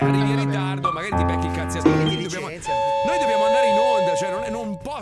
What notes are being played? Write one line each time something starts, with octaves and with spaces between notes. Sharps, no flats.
C#3
D6
F2
D#3
G7
C#5 A5